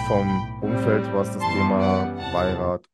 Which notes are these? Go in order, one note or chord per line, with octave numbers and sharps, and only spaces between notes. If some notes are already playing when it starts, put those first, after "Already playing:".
Already playing: B1 A2 E3 G5 B5
A2 G3 C4
F#2 E3 G3 B3 A5 C6
D5 F#5
E2 C3 E3 F#5 A5